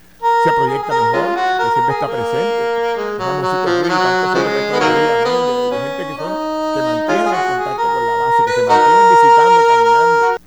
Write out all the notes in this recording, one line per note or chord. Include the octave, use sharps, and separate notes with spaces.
A#4
G#4
G#4
A#4
G#3 C#4 F4
F#4
A#4
A#4
G#4
A#3
G#3
F#3
F#3
F3
F3
F#3
C#3 F3 G#3
B3
D#3 F#3 A#3
B3
C#4
D#4
G#3 C#4 F4
G#4
F#4
G#4
A#4
B4
D#4 F#4 A#4
A#4
F#4